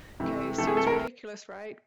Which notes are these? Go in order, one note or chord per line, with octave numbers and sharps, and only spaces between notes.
C3 E3 A3
C3 E3 A3 A4
G#4
A4
A#4